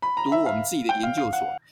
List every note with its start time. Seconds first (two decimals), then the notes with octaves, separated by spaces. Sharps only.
0.02 B5
0.17 A#5
0.32 E5
0.46 F5
0.89 G5
1.03 F5
1.18 F5
1.33 F#5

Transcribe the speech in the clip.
读我们自己的研究所。